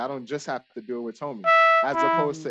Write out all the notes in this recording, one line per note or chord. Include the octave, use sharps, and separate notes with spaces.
E5
E4